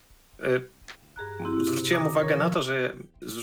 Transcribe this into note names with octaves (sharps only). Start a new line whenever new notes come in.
G2 G#4 A#5 F#6
C4 E4 F#4 G4
C3
D#3 A#5 D6 D#6 A#6
A#4 C#5 C#6 G#6
F3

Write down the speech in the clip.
Y zwróciłem uwagę na to, że